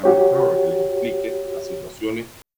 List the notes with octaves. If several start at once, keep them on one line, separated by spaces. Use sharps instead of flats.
F#4 G4 C#5